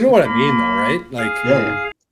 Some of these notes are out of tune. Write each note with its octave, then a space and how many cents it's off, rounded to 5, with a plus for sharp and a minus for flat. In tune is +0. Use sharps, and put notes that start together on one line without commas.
A#3 +0 B5 +30
G#4 +0 F5 +0